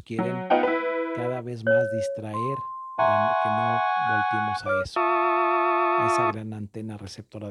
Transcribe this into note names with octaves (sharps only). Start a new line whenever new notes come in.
F#3
B3 D#4 F4 F#5 G5
E4 B4
C#5
C6
E5 F#5 G#5 A#5 C6 C#6
F#6
C#5 D6 F6
F4 E5 A5 C#6 D#6